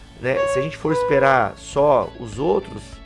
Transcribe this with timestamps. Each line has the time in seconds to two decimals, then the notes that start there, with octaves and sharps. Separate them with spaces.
0.36 C#5
0.88 B4